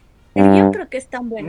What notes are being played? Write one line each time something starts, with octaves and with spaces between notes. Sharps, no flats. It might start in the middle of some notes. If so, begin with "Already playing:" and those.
G2